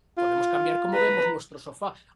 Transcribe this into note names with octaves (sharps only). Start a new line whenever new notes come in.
F4
B4 A#5